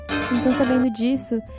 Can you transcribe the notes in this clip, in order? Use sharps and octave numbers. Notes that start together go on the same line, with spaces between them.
D4 F4 A4 C5 D#5
D4 F4 A4
A2 D4 A5
F#3 F4 F#4
C3 A#3